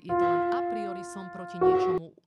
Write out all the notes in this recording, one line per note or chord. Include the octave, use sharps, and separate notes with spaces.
F4
F#4